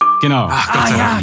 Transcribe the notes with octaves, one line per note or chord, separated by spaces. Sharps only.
D6